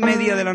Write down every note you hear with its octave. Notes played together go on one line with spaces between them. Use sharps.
A#3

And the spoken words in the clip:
media de la